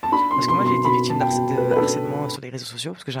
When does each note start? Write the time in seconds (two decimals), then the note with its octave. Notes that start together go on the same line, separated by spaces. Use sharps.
0.03 A5
0.12 D4 B5
0.31 C6
0.36 B2
0.48 C6
0.60 B2
0.66 C6
0.84 B2 B5
1.09 B2 A5
1.20 G5
1.33 B2
1.57 A3 B4
1.71 B4
1.76 A4
1.81 D4